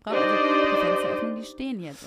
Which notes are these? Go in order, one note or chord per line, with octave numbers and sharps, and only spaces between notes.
D4 D#4 G4 C5 D5 D#5